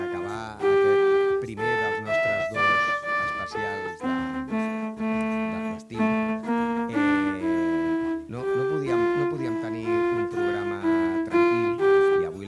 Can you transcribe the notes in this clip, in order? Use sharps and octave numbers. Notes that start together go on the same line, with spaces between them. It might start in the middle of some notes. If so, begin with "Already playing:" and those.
Already playing: F4
G4
A4
E5
D5
D5
A4
C4
A3
A3
A3
A#3
D4
E4
G4
F4
E4
F4
F4
E4
F4
G4